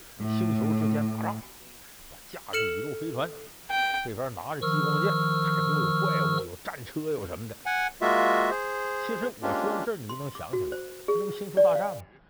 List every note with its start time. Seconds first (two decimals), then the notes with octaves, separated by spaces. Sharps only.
0.19 A2
2.53 A4 F6 C#7 E7 F#7
3.70 G5
4.62 D#3 F3 C#6 E6 F6
7.66 F#5 G#5
8.01 G#3 A#3 F4 F#4 E5
8.51 G#4 C5
9.42 G#3 A#3 C#4 D4 F4 G4
10.09 C6
10.35 D6
10.53 F#4
10.72 C5
11.08 G#4
11.57 D5
11.75 F5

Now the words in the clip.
星球之间打仗，我驾着宇宙飞船，这边拿着激光剑，太空有怪物，有战车，有什么的。其实我说的这，你就能想起来，这不星球大战吗？